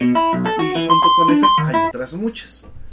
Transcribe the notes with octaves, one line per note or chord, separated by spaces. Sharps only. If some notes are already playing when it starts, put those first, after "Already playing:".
B2
E4
B1
A4
F#4
E3
C6
C6
D4
C6
D#3
E4